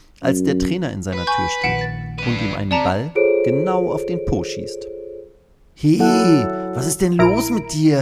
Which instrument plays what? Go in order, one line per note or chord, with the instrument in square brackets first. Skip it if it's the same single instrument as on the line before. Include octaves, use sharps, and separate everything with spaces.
[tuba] F#2
[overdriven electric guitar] B4
[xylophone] G#5 C#6 G6
[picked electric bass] A#1 A#2 D#3 [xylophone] F#5 D7 E7
[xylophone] A6
[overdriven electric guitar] D4 B4 [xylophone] D#7
[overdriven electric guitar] C3 [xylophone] D5 A5 A#5
[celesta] F4 G#4 A4 C5 C#5 D7
[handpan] F#3 E4 A4 F#5
[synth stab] A#1 E4 A#4 A#5 D7